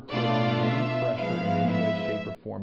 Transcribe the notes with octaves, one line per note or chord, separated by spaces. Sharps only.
B2 A3 D4 F4 D5
E5
G#2 F3 G#3 B3 E4 F5
E5